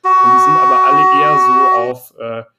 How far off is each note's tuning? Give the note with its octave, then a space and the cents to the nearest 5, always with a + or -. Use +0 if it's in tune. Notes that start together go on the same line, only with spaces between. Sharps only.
F#4 +20